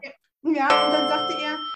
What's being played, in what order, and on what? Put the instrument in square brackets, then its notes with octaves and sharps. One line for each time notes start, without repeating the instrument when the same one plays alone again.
[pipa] D3 [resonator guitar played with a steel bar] G#3 C5 D5 [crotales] E6